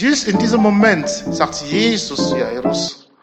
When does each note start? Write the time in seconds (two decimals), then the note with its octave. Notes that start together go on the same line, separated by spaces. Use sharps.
0.34 F2 D3 F3 A5
0.57 G5
0.80 A2 E3 F5
1.03 D5
1.26 F2 E3
1.72 A2 E3
2.18 F2 D3 F3 C5
2.31 C5
2.41 B4
2.64 D3 F3 E5